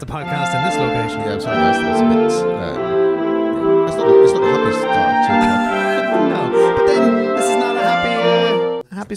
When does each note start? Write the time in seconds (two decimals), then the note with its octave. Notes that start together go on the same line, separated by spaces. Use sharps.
0.22 F3 C4 F5 A5
0.64 D3 A3 C4
1.06 D3 A3 C4
1.48 E3 G3 A#3 D4 E5 G5
1.89 D3 G3 A#3 F4 A4
2.32 F3 C4
2.73 F3 C4 E4 G4
3.15 E3 A3 C4 E4
3.58 E3 G3 C4 E4 G4
3.99 F3 C4 G4 A#4
4.41 E3 A#3 D4 A4 C5
4.83 E3 A#3 D4 G5 A#5
5.25 G3 A#3 D4 F5 A5
5.67 G3 C4 E5 G5
6.09 E3 G3 A#3 D4 F4 A4
6.51 F3 C4 G4 A#4
6.92 D3 G3 A#3 C5 E5
7.35 G3 D4 F5 A5
7.76 F3 C4 D5 F5
8.18 F3 C4 A#4 D5